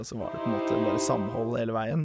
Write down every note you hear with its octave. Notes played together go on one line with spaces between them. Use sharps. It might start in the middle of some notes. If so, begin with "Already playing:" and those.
D#4 E4 G4 C5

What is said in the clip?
Og så var det på en måte bare samhold hele veien.